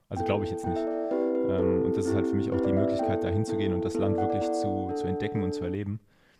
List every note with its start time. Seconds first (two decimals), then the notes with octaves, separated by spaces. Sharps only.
0.17 B3 E4 A4 G5
0.64 B3 E4 A4 G5
0.76 E5
0.87 D5
1.11 C4 E4 G4 B4
1.35 B4
1.58 C4 E4 G4 A4
2.06 C4 E4 G4
2.52 C4 E4 G4 B4
2.64 D5
2.77 E5
2.99 B3 E4 A4 G5
3.47 B3 E4 A4
3.94 B3 E4 A4
4.06 D5
4.18 F#5
4.30 D5
4.41 B3 E4 A4 F#5
4.89 D4 A4
5.35 D4 A4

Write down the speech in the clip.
Also glaube ich jetzt nicht. Ähm, und das ist halt für mich auch die Möglichkeit, da hinzugehen und das Land wirklich zu, zu entdecken und zu erleben,